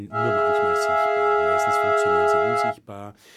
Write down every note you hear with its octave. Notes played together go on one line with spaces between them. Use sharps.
G#4 E5 F5